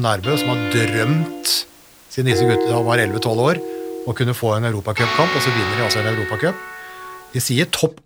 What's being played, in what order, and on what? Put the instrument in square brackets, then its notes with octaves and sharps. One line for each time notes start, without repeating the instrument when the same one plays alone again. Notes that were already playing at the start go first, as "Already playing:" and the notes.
[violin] D4 B4 [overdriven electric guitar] F4
[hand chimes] E4 F#4 A#4 F#5
[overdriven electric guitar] F#4 A4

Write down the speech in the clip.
Nærbø, som har drømt siden disse gutta var 11-12 år, å kunne få en europacupkamp, og så vinner de altså en europacup. De sier topp